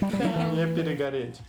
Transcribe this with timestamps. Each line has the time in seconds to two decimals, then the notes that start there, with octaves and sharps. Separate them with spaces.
0.02 G3
0.13 G3
0.25 F#3
0.36 E3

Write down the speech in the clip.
Да. и не перегореть.